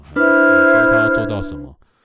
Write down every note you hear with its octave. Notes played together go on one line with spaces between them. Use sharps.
D4 E4 B4 C5 F6